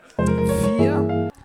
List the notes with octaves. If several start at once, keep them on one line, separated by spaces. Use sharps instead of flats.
E2 C3 F3 G#3 C5
A#4
A#4
C#5
C#5
G2 E3 A#3 E4 G#4 E5
F5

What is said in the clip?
vier,